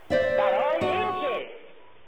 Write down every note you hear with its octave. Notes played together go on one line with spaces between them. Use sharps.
C5 D5 E5
F#4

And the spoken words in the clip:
برای اینکه